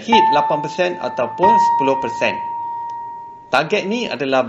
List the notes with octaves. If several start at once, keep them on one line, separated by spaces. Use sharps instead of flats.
A5
A#5